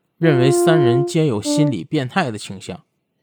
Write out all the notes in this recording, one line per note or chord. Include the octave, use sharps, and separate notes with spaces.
F4
D4